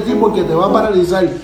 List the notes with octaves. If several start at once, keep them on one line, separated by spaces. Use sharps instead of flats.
G#3 B3 E4 G#4
G#3 C#4 F#4 B4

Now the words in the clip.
ti porque te va a paralizar,